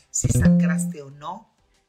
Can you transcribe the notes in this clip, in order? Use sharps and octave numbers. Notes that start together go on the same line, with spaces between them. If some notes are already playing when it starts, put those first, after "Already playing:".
B2
A#2
B2
F2
F3